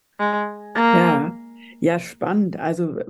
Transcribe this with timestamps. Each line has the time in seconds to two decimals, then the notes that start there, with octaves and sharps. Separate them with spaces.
0.19 G#3
0.75 A#3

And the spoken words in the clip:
Ja, ja, spannend. Also,